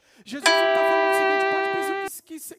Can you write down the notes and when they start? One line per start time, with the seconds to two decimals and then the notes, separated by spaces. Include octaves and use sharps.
0.46 E4 G4